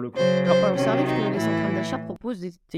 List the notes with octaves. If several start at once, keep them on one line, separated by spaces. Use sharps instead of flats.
C#3 F#3 C5
C5
C3 D#3 F#3 C#4
D#4
A2 E3 E4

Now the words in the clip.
locaux? Alors, ça arrive que les centrales d'achat proposent des,